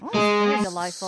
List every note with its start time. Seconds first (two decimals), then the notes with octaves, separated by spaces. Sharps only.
0.14 G#3